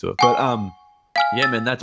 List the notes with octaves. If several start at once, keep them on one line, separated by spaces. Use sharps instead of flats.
F#5 G#5 C#6
F5 G#5 F6
E6 A6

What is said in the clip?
to it. But um, yeah, man, that's